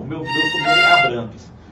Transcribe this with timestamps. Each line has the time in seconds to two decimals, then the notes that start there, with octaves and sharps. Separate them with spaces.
0.27 A#5
0.65 F5